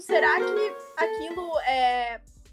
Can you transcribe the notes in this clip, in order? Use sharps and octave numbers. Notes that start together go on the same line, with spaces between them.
F#4 A4
F#4 A#4 C5
C#5
A4
E5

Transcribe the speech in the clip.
Será que aquilo é